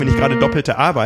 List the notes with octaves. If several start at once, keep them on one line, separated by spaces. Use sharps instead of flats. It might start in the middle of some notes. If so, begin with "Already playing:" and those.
Already playing: A#2
A#3
A#2